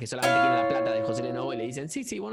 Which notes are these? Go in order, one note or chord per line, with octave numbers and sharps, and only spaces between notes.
E4 F4 C#5 F5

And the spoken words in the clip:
que solamente quieren la plata de José Lenovo y le dicen, sí, sí, vos